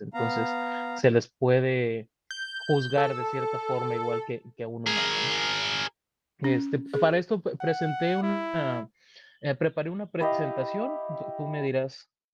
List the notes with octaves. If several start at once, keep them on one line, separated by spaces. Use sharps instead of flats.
B3 F5 A#5
G6
A4
G#4 A#4
C#4
G#4
F#5
E4
E4 G4 D#5 F5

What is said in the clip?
Entonces, se les puede juzgar de cierta forma igual que, que a un humano, ¿no? Este, para esto pre- presenté una, eh, preparé una presentación. Tú, tú me dirás